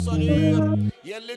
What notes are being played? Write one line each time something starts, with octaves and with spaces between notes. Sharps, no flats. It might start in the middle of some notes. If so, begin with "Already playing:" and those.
Already playing: F2
D#3
D4
G#2 D#4